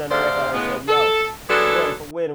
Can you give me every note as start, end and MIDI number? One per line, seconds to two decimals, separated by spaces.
0.11 0.50 39
0.11 0.50 44
0.11 0.50 48
0.11 0.50 72
0.11 0.50 74
0.11 0.50 77
0.53 0.76 45
0.53 0.76 49
0.53 0.76 56
0.53 0.76 59
0.88 1.26 69
1.49 1.92 54
1.49 1.92 56
1.49 1.92 59
1.49 1.92 62
1.49 1.92 69